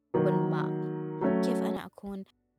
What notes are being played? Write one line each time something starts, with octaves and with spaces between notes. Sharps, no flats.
D#3 F#3 A#3
F#3 A3 C#4